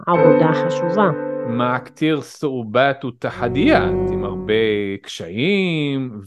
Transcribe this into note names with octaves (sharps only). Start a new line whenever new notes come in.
D3 B3 C4 A4 C5 C#7
G1 F#3